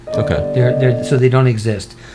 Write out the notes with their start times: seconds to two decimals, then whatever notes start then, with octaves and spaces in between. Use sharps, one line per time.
0.07 D#5
0.13 D3 D5
0.36 G3 B3
0.59 D3 D#5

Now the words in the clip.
Okay. they're they're so they don't exist.